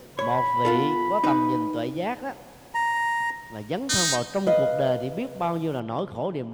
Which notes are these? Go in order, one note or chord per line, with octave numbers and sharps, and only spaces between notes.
C#5 B5
B3 F4 A4
D#4 B4
A#5
D#4
B4 D#5 F5